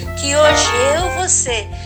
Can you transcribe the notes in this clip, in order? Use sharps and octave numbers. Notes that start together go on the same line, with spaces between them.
E5
D4 A#4 D#5 F5 F#5
G#4 A#4 A5 C#6
C5 G5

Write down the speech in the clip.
Que hoje eu, você,